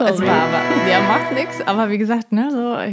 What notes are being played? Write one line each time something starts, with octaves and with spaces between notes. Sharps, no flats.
B2 E4